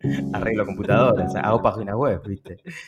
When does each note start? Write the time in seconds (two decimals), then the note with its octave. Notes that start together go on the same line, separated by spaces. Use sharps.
0.03 C#2 C#3 F#3 F#4
0.89 C#2 C#3 F#3 F#4
1.18 F#5
1.47 A5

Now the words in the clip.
arreglo computadoras, hago páginas web, ¿viste?